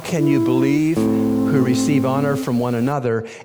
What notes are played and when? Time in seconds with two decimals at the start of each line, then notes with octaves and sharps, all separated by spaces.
0.17 E4
0.97 A2 C4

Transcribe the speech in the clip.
can you believe who receive honor from one another